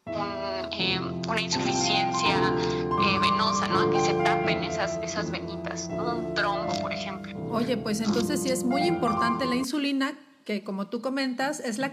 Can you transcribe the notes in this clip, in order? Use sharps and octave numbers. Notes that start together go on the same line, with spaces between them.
E2 E3 E5
F2 C3 F3
C2 C3 F3 A5
G5
F5
G5
C6
D2 C3 F3 A#5
C6
G2 E3 D6
D6
C6
D6
D2 D3 F3 C6
G5
F5
F2 E3 E5
F2 E3
D2 D3 F3 E5
D5
E5
G2 E3 F5
D2 C3 E3
G2 F3
F5
F2 E3 G5
D6
C6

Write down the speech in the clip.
eh, una insuficiencia eh, venosa, ¿no? A que se tapen esas, esas venitas, ¿no? Un trombo, por ejemplo. Oye, pues entonces sí es muy importante la insulina, que como tú comentas, es la